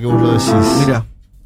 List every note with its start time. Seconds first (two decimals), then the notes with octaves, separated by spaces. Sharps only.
0.08 E3 G3 D4
0.28 C3
0.47 F3 A3 E4
0.65 C3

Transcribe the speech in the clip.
que vos lo decís. Mira,